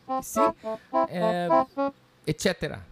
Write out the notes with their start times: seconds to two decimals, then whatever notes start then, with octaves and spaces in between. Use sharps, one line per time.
0.09 C4
0.36 E4 A4 C#5 E5
0.64 A3
0.93 C4 E4
1.21 A3
1.49 C4 E4
1.77 C#4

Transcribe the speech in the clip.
See? Uh, Etc.